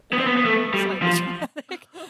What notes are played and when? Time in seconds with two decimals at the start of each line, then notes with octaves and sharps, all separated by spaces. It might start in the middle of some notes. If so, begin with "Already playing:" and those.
0.13 B3
0.18 C4
0.27 B3
0.37 B3
0.45 A3
0.74 G3
1.02 F3